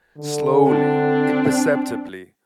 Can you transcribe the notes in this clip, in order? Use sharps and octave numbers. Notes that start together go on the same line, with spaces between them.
D3
C4 D4